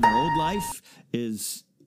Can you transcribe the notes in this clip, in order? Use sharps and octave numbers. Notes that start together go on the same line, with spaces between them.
A#5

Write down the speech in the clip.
Their old life is